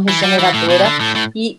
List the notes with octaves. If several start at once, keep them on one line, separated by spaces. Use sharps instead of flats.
E3
G3
E3
A2
B2
D3
A2
A2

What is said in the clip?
regeneradora e